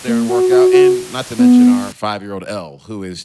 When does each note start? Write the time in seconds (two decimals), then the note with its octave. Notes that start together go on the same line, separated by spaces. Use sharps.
0.08 A#3
0.29 F#4
0.51 F#4
0.73 F#4
1.39 B3